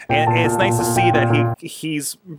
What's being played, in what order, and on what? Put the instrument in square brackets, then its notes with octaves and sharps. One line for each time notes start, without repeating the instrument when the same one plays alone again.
[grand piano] A#2 G5
A#2 A5
A#2
A#2
A#2
A#2 G5
A#2
A#2